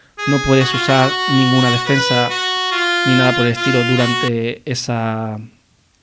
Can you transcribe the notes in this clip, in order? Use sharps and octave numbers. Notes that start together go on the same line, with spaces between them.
G#4
F#4
F4
F#4
F#4
B4
F#4
F4
F4
F#4